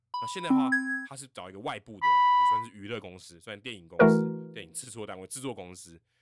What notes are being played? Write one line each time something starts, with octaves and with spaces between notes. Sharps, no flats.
B5
C4
G#6
B5
E3 A3 F#4 A#4 B4